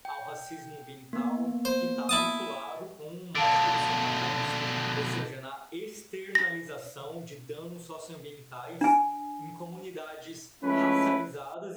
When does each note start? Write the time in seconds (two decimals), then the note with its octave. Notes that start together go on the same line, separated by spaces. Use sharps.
0.05 G5
1.13 A#3 B3
1.65 C5
2.09 E4 A5 D#6
3.35 B2 D3 F5 A5 D7
6.35 A#6
8.81 D4 G#5
10.62 F3 G#3 A3 C#4 E4 B4